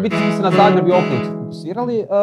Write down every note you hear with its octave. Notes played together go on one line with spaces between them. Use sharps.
E3 G#3
D3 F#3
E3 G#3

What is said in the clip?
biti smo se na Zagreb i okolicu fokusirali, uh,